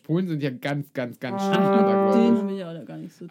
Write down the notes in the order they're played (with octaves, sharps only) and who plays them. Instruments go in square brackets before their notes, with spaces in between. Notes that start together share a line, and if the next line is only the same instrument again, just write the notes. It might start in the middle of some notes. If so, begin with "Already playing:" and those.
[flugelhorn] G3